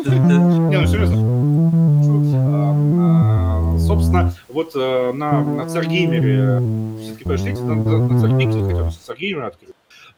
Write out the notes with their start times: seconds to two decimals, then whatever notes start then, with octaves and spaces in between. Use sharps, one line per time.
0.08 C3
0.24 F3
0.53 E3
0.69 D3
0.83 F2
0.98 F2
1.13 A2
1.28 B2
1.43 D3
1.58 E3
1.72 E3
1.88 D3
2.33 C3
2.48 D3
2.92 F3
3.07 E3
3.22 A2
3.37 F2
3.52 E2
4.12 F2
5.32 D3
5.46 D3
5.61 E3
6.21 C3
6.51 B2
6.65 A2
7.25 F2
7.40 G2
7.55 B2
7.70 A2
7.85 A2
8.00 B2
8.10 B2
8.20 A2
8.30 C3
8.45 A2
8.60 G2
8.70 F2
8.80 E2